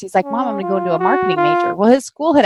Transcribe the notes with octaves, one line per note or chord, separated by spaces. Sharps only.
C#4
F4
F#4
F4